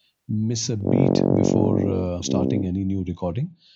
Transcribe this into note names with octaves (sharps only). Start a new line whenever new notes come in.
F#1
C2